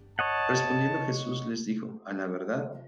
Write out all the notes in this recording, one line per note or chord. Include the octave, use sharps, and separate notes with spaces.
C#5 D#5 F#5 A5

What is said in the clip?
Respondiendo Jesús les dijo, a la verdad,